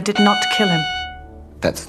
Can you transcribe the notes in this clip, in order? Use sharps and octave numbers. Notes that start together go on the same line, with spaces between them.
F#5